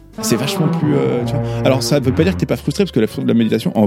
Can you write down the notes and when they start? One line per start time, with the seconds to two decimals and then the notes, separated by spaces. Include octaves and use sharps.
0.18 A3
0.30 G#3
0.42 G3
0.55 F#3
0.63 E3
0.83 B2
0.91 C#3
1.05 C3
1.17 A#2
2.04 F#2
2.14 F2